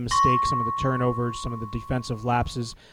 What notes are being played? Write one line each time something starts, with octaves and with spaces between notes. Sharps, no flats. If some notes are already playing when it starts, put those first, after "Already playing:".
C6 C#6 A#6